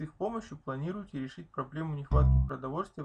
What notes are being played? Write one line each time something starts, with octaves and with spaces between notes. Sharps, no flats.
C2